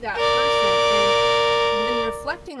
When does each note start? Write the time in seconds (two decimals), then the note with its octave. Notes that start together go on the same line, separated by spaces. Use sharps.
0.16 A#4 D5